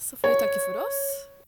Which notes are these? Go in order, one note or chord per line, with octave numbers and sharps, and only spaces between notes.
C#5